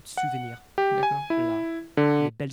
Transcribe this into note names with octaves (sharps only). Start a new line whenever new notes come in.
F#5
G4
G#5
E4
D3